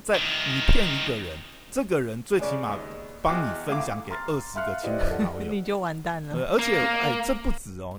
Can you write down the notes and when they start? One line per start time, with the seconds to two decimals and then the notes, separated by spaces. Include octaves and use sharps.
0.16 C2 D#3
2.39 C#3 G#3 B4 D5
2.68 D#2 D#5
3.28 E2 F#4 G4 D#5 F#5 D6
3.68 C#2 D3 E4 F5 D6
4.10 A#5 C6 F6 A6
4.55 E5 F5 C6 F6 F#6 C#7
4.83 E4 G4 B4 C5 D5 D#5
5.10 A4 D5 F#5
6.59 A#3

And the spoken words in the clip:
在你骗一个人，这个人最起码帮你分享给二十个亲朋好友 你。就完蛋了对，了。而且哎，这不止哦！